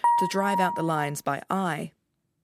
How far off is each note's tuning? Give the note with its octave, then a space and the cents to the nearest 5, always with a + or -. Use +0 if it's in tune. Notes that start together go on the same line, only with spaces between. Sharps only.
A#5 +30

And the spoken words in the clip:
to drive out the lines by eye.